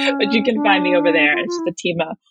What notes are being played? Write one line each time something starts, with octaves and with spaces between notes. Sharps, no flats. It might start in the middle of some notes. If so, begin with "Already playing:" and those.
Already playing: C#4
D4
F4
F4
E4